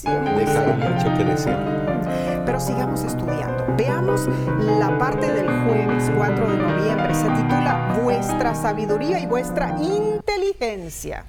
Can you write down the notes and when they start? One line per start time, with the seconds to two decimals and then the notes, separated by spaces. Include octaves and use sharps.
0.06 D3 G#5
0.26 G#3 G5
0.47 D3 G5
0.66 C3 G5
0.82 F5
0.86 F3
0.96 G5
1.06 D#4
1.26 D3 G5
1.46 G3 F5
1.67 D3 D#5
1.88 F3 D5
2.06 C4 D#5
2.27 F3 D5
2.48 C3 G#4
2.67 G3
2.72 G#4
2.77 B4
2.87 D#4
3.07 B2 D#5
3.27 B3 D5
3.47 B2 C5
3.67 C3 G#4
3.88 G3 B4
4.08 D#4 B4
4.27 C3 B4
4.47 D#3 B4
4.67 D#4 G#4
4.88 D3 B4
5.08 G#3
5.18 C5
5.28 D4
5.48 B2
5.69 G#3
5.89 B2
6.08 D3
6.28 G3
6.48 D#4
6.60 D5
6.68 D#3 D#5
6.89 B3
6.98 F5
7.09 D#3
7.28 B2 G5
7.49 B3 G5
7.69 B2 F5
7.90 B2 D#5
8.09 G3 G5
8.29 D#4 G#5
8.50 D#3
8.69 G#3
8.89 D4
9.09 F3
9.29 B3
9.49 F3
9.69 D#3 G5
9.89 G#3 F5